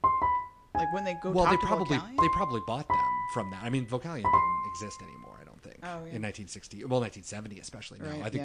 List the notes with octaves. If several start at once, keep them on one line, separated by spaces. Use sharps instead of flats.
C6
B5
G#5
B5
C6
B5
B5
C6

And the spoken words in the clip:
Like when they go well they to probably Vocalion? they probably bought them from that i mean vocalion didn't exist anymore i don't think Oh, yeah. in 1960 well 1970 especially no Right, i think yeah.